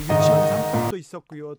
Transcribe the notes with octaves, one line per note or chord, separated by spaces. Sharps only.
G#2 D#3 D#5
A#2